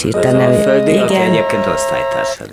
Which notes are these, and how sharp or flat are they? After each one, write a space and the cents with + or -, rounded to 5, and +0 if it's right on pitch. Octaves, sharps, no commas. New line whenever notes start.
G#3 +0 D#5 +0
C#5 -45 E5 +15 A#5 +0